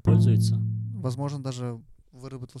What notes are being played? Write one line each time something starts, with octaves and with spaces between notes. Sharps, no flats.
A2 F3